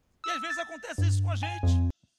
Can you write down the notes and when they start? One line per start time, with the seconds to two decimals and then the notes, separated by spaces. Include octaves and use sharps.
0.24 E6
0.50 A6
0.98 G2
1.43 G#5
1.63 F2